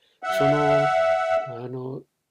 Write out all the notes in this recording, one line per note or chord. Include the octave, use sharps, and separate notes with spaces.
E5 F#5